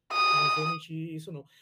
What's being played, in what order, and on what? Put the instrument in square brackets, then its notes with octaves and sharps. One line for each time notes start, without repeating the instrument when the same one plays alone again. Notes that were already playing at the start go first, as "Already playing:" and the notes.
[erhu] D#6